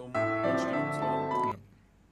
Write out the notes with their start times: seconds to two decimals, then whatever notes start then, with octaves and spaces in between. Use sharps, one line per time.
0.14 A2 E5
0.43 F3 C4 D5
0.73 D3 E5
1.02 A3 C4 A5
1.31 B2 B5